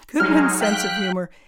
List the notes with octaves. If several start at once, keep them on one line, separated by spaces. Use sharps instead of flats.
F#3 G#3 D#4 F6
F5 G5 F#6 B6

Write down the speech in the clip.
Goodwin's sense of humor